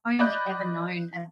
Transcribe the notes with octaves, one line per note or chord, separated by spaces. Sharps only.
D5 D#5 B5 F#6 G6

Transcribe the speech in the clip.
only ever known a